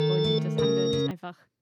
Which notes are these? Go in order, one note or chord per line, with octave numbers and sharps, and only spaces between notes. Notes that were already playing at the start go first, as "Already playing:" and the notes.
Already playing: D#3 A4
A3
C#3 A#4
C#3